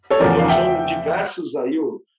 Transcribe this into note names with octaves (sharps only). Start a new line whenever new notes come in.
A4 C#5
E2 C#3 F3 A#4 D5
F5
E5 G5